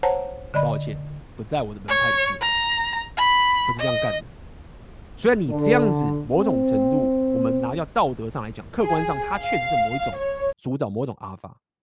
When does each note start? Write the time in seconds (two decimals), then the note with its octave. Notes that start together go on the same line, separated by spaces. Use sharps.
0.03 C5 C#5 F#5 A5 A#5
0.54 D3 D5 D#5 B5
1.89 C#5
2.42 A#5
3.18 B5
3.79 D#5
5.49 D3
6.37 C4
8.83 G#4
9.40 F5
10.15 C#5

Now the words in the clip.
很抱歉，不在我的门派里面，不是这样干的。虽然你这样子某种程度，我们拿掉道德上来讲，客观上它确实是某一种主导某种阿法，